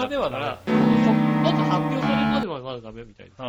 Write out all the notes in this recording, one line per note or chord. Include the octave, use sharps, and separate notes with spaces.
D#3 F#3 A3 B3 D4
D2